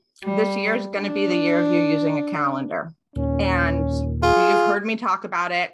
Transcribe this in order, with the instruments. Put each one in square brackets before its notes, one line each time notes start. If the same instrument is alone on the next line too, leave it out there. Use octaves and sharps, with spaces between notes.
[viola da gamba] G3
D4
[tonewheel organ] D#2 A#2 [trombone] C#4
[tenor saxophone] F4 [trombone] G#4